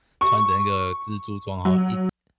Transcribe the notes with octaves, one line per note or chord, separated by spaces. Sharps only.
C#6
F#3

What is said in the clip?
穿着那个蜘蛛装，然后一